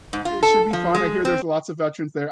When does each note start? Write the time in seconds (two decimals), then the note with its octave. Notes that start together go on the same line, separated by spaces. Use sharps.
0.13 G#2
0.25 F4
0.43 A4
0.73 F3
0.95 G#3
1.25 C4